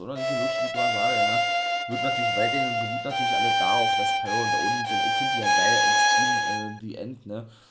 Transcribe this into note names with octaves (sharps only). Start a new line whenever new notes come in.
E5
F5
F5
G5
G#5
G5
G#5